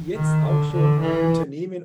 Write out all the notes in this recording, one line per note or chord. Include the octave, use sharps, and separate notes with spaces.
D#3
D3
D3
E3